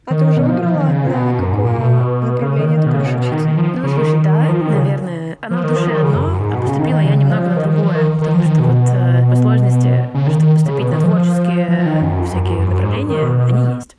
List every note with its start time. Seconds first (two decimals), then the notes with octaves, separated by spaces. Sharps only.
0.10 D#3
0.37 B2
0.49 F3
0.62 F3
0.75 D#3
0.88 C#3
1.07 A#2
1.13 B2
1.39 F#2
1.53 G#2
1.64 A#2
1.78 B2
2.41 C#3
2.59 D#3
2.77 D#3
2.87 B2
2.94 C#3
3.06 B2
3.19 B2
3.32 D#3
3.45 D#3
3.57 F3
3.84 C#3
3.97 D#3
4.39 D#3
4.48 F3
4.61 D#3
4.73 C#3
5.51 F3
5.64 D#3
5.76 F3
5.90 D#3
6.03 C#3
6.16 F#2
6.27 F#2
6.40 G#2
6.54 B2
6.67 C#3
6.79 D#3
6.92 D#3
7.04 C#3
7.30 F3
7.56 D#3
7.69 D#3
7.82 F3
7.95 D#3
8.21 D#3
8.34 F3
8.46 D#3
8.60 B2
10.14 C#3
10.27 D#3
10.40 D#3
10.66 C#3
10.78 B2
10.91 D#3
11.04 F3
11.68 F3
11.79 F3
11.86 D#3
12.02 F#2
12.19 F2
12.32 F#2
12.45 F#2
12.59 F#2
12.71 F#2
12.83 G#2
13.09 D#3
13.22 B2